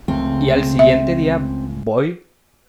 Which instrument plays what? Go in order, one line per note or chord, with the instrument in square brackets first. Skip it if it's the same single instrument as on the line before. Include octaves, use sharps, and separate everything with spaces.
[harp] C#2 A3 [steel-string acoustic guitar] C4
[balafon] E5